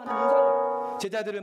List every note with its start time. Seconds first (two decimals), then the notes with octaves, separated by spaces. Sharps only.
0.06 C#3 B3 A#4 C#5